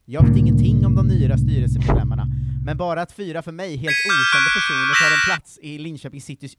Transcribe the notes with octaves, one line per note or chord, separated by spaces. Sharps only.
C2 A2 D3 A#3
G#6 B6 C#7 D#7
D6 F6 G6
C#6 F#6 D7 D#7
E6 G6 A#6 B6 E7 F7